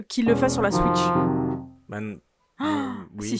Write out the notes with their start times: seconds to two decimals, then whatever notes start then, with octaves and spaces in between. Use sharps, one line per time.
0.26 E2 B2 G#3 C#4
0.70 F2 C3 D#3 F3 F#3
1.15 F2 C3 D#3 F#3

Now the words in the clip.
Qu'il le fasse sur la Switch. Man- Ah, euh, oui, si.